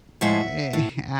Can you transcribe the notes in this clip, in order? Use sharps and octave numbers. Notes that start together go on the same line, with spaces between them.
A2 F3 G#3 E5 F#5
A2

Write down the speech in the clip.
eh,